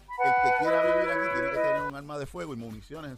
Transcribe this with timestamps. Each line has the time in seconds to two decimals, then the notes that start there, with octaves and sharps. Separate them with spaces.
0.10 B5
0.19 B4 F#5 A5
0.63 E4 D#5
1.09 B4 C#5
1.54 B4 D#5